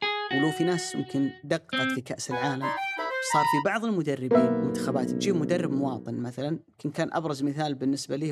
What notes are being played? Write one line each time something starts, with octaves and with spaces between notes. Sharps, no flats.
G#4
F#4
C4
B4 F#5 G#5
D#4 E4 D5 C6
G5
C2 D#4 E4 E5 B5
C5
A#5 B5
B1 A#3 B3 E5